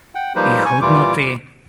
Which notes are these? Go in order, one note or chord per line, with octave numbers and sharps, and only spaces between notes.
F#5 G5
F3 G3 A#3 D#4 B4 C5
G#5 C#6
A#2 E3 G3 F4 D6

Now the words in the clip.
ich hodnoty,